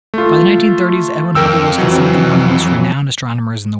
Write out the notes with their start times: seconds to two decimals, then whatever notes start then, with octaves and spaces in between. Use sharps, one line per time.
0.14 A3 F4
1.35 F2 A#4 G5 E6
1.78 E3 F#3